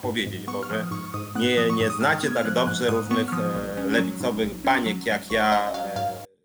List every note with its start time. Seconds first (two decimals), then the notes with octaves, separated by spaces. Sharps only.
0.04 G#2
0.26 G#2
0.47 B3 C#6
0.63 F6
0.70 F3 D#6
0.91 G#2 C#6
1.14 G#2 D#6
1.35 B3 F#6
1.57 F3 D#6
1.70 C#6
1.80 G#2 D#6
1.90 D#6
2.01 G#2 F6
2.23 B3 G#6
2.36 F6
2.45 F3 F#6
2.67 G#2 F#6
2.88 G#2 D#6
3.11 B3 C#6
3.28 F6
3.32 F3 D#6
3.55 A#1
3.77 C#4
3.98 F#3
4.20 G#2
4.42 A#1
4.65 C#4
4.86 F#3
5.08 G#2
5.30 A#1 C#6
5.51 C#4 D#5
5.74 F#3 F5
5.96 G#2 F5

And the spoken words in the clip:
powiedzieć, bo wy nie, nie znacie tak dobrze różnych e, lewicowych baniek, jak ja e,